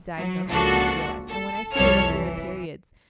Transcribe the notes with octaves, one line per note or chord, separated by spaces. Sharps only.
F#3
C#2 F3 A#3 D4 F#4 A4
A4
C2 F2 G3 A4 C#5 F6
E3